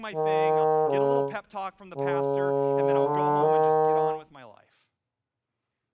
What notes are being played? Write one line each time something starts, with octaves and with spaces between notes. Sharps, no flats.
D#3
C#3
C#3
D3
D#3